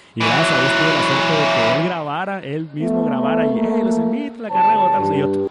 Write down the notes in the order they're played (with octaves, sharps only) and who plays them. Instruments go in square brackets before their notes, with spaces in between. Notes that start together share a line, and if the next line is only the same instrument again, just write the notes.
[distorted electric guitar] E3 F#3
[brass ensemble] A3 B3
A3 A#3
G1 G#2 C5 C#5 A5
G2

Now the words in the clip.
Y gracias a Dios tuve la suerte de que él grabara, él mismo grabara y, hey, los invito a la carrera de. Y yo,